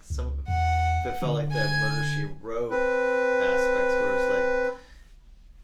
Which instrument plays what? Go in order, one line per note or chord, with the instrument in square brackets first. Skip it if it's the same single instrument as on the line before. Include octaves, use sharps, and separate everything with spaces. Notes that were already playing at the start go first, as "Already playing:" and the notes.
[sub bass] C#2
[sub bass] E2 [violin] F#5
[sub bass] D3
[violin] G#5 G#6
[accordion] C4 B4